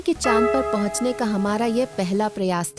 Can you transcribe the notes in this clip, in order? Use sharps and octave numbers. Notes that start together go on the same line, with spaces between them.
G#4 E5